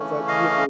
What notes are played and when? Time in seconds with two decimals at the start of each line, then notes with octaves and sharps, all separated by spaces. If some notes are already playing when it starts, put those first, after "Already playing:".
Already playing: C#3 E3 A3 C#4
0.28 D#5 F5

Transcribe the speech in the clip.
on va dire